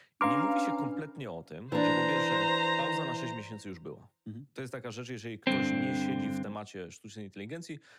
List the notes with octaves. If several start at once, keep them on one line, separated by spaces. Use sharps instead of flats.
C#4 D4 B4 F5 A#5 C6 D6 F6
E3 D4 C5 A#5
G2 D3 C4